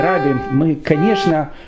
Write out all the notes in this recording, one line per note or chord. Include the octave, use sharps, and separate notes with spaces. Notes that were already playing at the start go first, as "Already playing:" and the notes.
Already playing: G4
G4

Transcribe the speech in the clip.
Раби, мы, конечно,